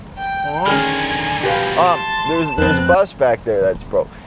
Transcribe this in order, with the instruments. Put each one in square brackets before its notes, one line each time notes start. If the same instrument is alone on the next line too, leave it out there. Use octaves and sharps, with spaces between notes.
[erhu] G5
[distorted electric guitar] D3 D#3 [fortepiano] C#4 G#4 F6 [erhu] G#5
[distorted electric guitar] B2 F3 [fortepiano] G4 B4 F5
[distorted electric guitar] A5 [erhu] C6
[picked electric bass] F2 C4 [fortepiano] B4 [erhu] F#6